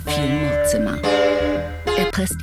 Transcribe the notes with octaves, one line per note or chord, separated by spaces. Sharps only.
D3
G2 G#3 D4
F4 G#4